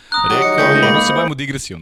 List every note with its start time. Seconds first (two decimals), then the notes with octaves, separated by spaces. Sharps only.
0.12 A#5 D#6 F#6
0.30 F#3 D#4 G4
0.42 D#5 C#7
0.58 C#2 D#3 A3 G6
0.83 A#3 B5
1.09 C5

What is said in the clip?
Rekao je... Moramo se bavimo digresijom.